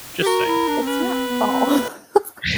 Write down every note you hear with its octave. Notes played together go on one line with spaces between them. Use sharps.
G4
F#4 A#4
E4
D4
C4
C#4 B4
B3
C4
B3
C4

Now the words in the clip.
Just saying. It's not fall.